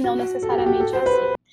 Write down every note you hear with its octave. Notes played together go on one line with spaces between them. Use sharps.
F#4
A4
G4
F#4
G4
A4
C5
B4